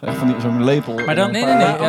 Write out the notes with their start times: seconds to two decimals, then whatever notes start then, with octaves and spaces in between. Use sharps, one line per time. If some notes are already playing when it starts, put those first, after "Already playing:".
0.08 C2
0.98 G6 C7
1.48 F1 F5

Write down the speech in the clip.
Echt van die- zo'n lepel. Maar dan, en nee, nee, nee, maar lepels.